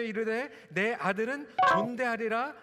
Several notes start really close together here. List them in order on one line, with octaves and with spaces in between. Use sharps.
F#5 C#5 C5 E4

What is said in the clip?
이르되 내 아들은 존대하리라